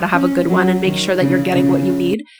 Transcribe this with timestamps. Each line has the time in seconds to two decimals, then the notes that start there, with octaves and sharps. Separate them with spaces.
0.14 C#4
0.49 F#3
0.85 D#3
1.21 C#3
1.55 C#3